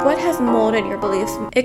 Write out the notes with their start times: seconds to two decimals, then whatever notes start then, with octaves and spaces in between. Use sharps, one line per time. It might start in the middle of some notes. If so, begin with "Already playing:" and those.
Already playing: F3 C4 E4 G#5
0.19 A#5
0.46 G3 C#4 E4 A#5
0.75 C6
1.02 G#3 C#4 E4 C6
1.21 A#5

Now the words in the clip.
what has molded your beliefs? It